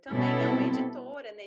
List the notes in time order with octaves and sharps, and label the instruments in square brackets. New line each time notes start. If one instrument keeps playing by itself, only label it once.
[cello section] B2 G3 B3 E4 A4 [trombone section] C#4
[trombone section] C4